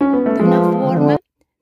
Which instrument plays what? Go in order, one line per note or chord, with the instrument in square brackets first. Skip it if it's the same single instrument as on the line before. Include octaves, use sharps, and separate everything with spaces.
[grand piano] C#4
B3
A3
[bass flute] F3 [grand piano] G#3
[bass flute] D3
F3
D3